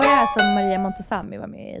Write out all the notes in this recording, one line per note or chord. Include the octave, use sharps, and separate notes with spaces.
D5 E5 G#5 C#6
F#5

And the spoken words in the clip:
Var det här som Maria Montazami var med i?